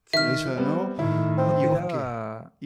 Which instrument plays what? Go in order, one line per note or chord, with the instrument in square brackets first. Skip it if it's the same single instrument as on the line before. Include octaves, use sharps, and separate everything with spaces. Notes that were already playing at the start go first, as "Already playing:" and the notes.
[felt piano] D#3 [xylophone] E5 F6
[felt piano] G3 B3 C4
[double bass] A2 D#3 [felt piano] E4
[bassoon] C4